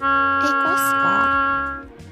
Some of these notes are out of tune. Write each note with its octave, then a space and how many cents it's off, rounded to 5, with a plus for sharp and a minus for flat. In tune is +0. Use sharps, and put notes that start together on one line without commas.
C#4 -15